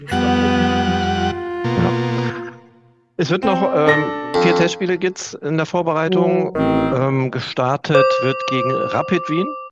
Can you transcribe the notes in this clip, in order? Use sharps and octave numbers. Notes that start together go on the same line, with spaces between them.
F2 G3 B3 F#5
F4
B2 A#3
C4
D4 A4 A#6
F2
F#3
A1 D#3 C4
C5 D6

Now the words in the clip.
Luft nach oben auch gibt. Ja. Es wird noch ähm, vier Testspiele gibt's in der Vorbereitung. Ähm, gestartet wird gegen Rapid Wien.